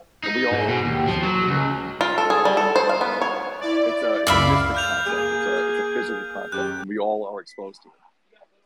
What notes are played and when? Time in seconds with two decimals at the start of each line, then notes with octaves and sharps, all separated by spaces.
0.23 D#4
0.51 G#2
0.68 B2
0.85 D#2
1.08 F3
1.23 F#3
1.48 C#2
2.01 F4
2.18 A4
2.30 G#4
2.45 G3
2.57 A4
2.76 C5
2.89 F5
3.01 B3
3.22 C#5
3.60 E4 D5
4.27 C#2 F#2 D5 E5 F5 B5
4.75 F6 G6 F7
5.06 A#3 G#4
6.52 F#2 D#3 G4 F#6